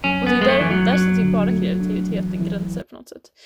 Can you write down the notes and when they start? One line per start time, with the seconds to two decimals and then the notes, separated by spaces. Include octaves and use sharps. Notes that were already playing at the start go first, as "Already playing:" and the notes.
0.04 F#2 C#4
0.27 B3
0.33 F#2
0.41 G#3
0.49 A3
0.61 F#2 E3
0.71 F#3
0.93 F#2 F#3
1.21 D3
1.51 A3
1.80 D4
2.10 E3
2.39 E3